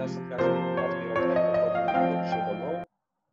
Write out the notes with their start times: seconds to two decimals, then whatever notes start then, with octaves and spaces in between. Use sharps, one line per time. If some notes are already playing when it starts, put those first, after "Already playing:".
Already playing: C3 F3
0.38 C3 F3 A#3 C5
0.77 C#5
1.16 F3 C4 C#5
1.36 D#5
1.54 D#5
1.75 F5
1.88 G5
1.94 F3 C4 F5
2.32 G5